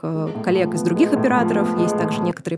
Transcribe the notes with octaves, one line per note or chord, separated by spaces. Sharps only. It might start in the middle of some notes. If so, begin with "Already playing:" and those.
G#3
A2
F3
B3
G#3
A2
F3
B3
G#3
A2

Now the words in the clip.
э, коллег из других операторов. Есть также некоторые